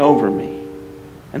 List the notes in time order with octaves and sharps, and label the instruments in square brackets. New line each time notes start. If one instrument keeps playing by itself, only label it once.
[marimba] D4 G4 A#4 F#5 G5 A5